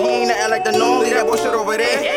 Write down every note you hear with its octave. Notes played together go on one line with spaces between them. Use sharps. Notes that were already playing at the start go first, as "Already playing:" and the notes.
Already playing: F#4
A4
A#4
F#4 A4
A#4
A4
F#4
F4